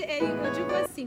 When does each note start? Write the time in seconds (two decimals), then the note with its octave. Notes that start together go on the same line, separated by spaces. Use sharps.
0.20 A2 E3 G#3 B3 B4
0.44 C#5
0.69 D5